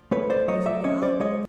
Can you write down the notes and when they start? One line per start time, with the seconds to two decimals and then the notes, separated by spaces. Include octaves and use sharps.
0.11 A3 B4 C#5
0.30 C5 D5
0.48 F#3 C#5 D#5
0.66 D5 E5
0.84 C#4 C#5 D#5
1.02 C5 D5
1.20 G#3 C#5 D#5